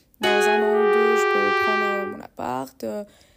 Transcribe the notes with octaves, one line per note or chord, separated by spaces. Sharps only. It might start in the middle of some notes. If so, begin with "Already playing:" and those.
F#4 G#4 G#5
G4